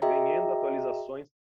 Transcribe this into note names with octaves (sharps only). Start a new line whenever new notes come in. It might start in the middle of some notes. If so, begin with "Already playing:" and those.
F#4 G#4 D#5 E5 G5 A#5